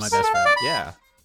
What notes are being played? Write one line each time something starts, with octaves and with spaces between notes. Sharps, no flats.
A#4
A4
F5
D5
B5